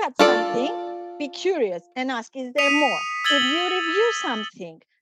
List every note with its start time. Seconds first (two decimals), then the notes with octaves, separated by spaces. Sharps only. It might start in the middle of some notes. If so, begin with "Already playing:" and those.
0.19 F4 A4 D5
2.58 D#6 B6 C#7 D#7 F7
3.24 E6 G#6 A6 F#7 G7